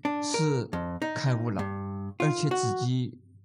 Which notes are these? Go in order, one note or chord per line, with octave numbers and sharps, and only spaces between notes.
D4
A#4
F2
D#4
G2
F4
F#4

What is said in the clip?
是开悟了，而且自己